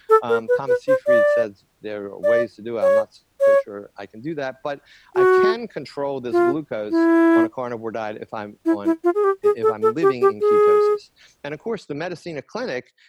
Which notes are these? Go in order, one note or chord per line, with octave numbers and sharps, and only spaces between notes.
A4
A#4
B4
B4
C5
D5
D5
C#5
C#5
F#4
F4
E4
E4
E4
F4
G#4
G4
G#4
A4
A4
G4
G4
G#4